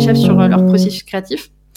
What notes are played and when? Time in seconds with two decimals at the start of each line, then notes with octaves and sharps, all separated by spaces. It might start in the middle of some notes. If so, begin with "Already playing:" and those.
Already playing: C#3 A#3
0.24 F#3
0.56 F#3